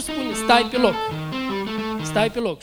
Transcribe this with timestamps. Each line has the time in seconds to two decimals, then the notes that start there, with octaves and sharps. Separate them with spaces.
0.09 D#4
0.31 A3
0.74 A#3
0.93 A4
1.11 D#3
1.32 C4
1.50 G3
1.67 A3
1.78 A3
1.99 D#3